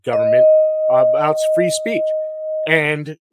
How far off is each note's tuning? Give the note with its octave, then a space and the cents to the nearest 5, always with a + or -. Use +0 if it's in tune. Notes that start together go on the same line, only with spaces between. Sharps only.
D#5 +5